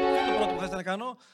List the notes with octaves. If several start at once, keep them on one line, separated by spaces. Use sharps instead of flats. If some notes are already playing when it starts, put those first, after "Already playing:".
Already playing: C#4 F#4 A4
G5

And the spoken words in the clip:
Ποιο είναι το πρώτο που χρειάζεται να κάνω,